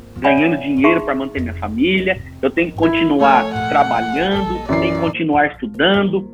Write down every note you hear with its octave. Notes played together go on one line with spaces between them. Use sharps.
C#5 D5 E5 F#5 G#5 B5
D#4 G#4 E5 C6 C#6
E4
A3 C#5 G#5 F6
F#5
A4
F#2 E3 D5 C7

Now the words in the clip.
ganhando dinheiro para manter minha família, eu tenho que continuar trabalhando, tenho que continuar estudando,